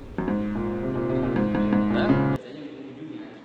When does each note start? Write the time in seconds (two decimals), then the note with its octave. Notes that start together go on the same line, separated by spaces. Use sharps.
0.18 F#2
0.28 G#2
0.55 A#2
0.83 C3
0.95 A#2
1.09 C3
1.23 A#2
1.36 G#2
1.55 G#2
1.73 G#2
1.90 A#2
2.09 C#3